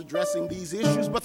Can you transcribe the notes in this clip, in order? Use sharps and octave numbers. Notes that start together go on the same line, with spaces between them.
D5
D3 G#3 D4 D5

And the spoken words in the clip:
addressing these issues, but